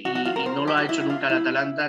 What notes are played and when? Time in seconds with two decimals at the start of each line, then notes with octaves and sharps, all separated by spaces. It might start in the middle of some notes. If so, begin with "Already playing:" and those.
0.05 F#4
0.15 F#4
0.25 F4
0.36 A#4
0.46 C5
0.67 G4
0.77 F#4
0.89 E4
1.01 E4
1.10 F4
1.30 E4